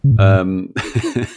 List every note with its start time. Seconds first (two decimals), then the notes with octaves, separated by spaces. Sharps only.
0.04 C#3
0.11 A2
0.19 G#2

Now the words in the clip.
ähm,